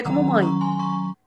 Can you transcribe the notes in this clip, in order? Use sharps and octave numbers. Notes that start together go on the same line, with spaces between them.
D#3 F#3 C#4 F#5 A#5
A#5 C#6
G#5 C6
A#5 C#6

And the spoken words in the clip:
e como mãe.